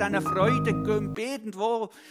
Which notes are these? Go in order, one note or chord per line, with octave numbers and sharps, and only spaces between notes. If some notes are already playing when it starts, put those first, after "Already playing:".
Already playing: F#2
D#3
D#6
G#1
D#6
G#1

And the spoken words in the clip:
diesen Freuden irgendwo